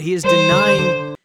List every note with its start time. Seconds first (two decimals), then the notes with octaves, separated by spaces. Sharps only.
0.24 G3 C5
0.51 D3
0.79 D3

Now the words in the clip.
He is denying